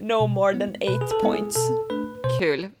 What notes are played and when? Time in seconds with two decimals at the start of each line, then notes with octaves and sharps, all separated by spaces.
0.20 B2
0.54 G#3 B3 E4
0.87 B2 B4
1.01 G#4
1.11 A4
1.23 G#3 B3 E4
1.33 G#4
1.56 B2 A4
1.90 A3 D4 B4
2.24 B2 C5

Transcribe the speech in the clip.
no more than eight points. Kul.